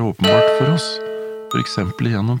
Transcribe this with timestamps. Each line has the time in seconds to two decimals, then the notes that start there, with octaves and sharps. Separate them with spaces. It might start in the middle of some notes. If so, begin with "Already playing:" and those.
0.24 A3 A4 D#5 E5 E6
1.51 D#6